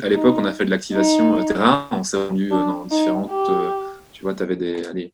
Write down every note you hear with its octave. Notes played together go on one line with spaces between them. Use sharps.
D#4
D#4
D4
D#4
G4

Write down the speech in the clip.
À l'époque, on a fait de l'activation terrain. On s'est rendu dans différentes. tu vois, tu avais des,